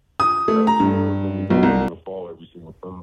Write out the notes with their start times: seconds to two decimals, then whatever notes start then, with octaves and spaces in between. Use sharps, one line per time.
0.20 D#6
0.48 A3
0.67 A#5
0.80 G2
1.50 B1
1.63 C2